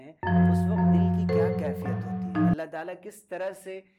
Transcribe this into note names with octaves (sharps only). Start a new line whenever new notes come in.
F#2 F3
F#2 F3
A2 F#3 A4 C5
A2 F#3
A2 F3 D#4